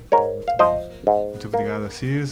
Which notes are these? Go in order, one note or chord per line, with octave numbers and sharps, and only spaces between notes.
G#2 A#4 C#5
F5
F3 C5 D#5
G#2
A#3